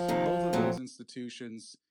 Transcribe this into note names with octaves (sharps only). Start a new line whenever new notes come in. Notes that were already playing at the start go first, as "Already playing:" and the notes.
Already playing: F3
C3 D#3 A#3 D#4
A#2 F#3 A3 C4